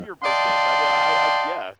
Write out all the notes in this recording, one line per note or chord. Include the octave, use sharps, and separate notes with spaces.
D5 D#5 F5 G5 A5 C6